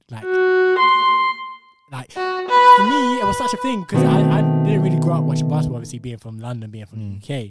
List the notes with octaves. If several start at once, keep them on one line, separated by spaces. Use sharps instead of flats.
F#4
C6
F#4
B4
B4
B2 D#3 A3 B3 C4 F#4